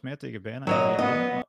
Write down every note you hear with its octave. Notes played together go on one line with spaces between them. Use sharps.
F#3 C#5 D#5
B3 D#5